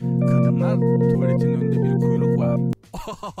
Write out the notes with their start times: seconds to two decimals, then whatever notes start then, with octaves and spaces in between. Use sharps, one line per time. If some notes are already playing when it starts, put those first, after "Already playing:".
Already playing: C3 F3 A#3
0.21 D5
0.60 C5
0.82 A#4
1.01 A#4
1.22 C5
1.41 A#4
1.61 A4
1.77 A4
1.82 G4
2.02 A#4
2.21 A#4
2.42 D5